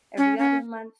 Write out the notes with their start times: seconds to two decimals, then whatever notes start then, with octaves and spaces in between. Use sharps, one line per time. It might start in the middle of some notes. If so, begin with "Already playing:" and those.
0.17 C#4
0.38 C#4